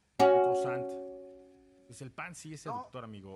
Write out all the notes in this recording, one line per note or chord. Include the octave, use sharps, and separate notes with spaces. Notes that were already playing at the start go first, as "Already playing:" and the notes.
C#4 F#4